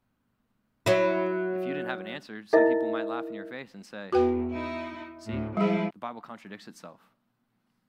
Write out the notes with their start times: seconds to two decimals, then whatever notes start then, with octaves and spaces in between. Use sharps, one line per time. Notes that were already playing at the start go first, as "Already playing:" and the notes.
0.86 F#3 E4
2.53 D#4 E4 A#4 D#5 E5
4.12 E2 F#4 B4 G5
4.51 D#4 E4
5.27 D2 A2
5.57 F3 G3 G#3 E4 G#4